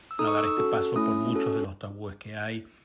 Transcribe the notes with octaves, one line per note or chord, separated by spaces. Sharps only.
E6
D#4 A4 D#6
C#6
E6
E6
C#4 F#4 A4
A3 C#4 E4 D#6
C#4 F#4 A4